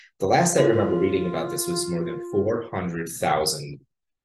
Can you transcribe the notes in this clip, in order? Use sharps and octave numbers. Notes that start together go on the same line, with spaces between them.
E4 F4 G#4 C#5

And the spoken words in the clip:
The last I remember reading about this was more than 400,000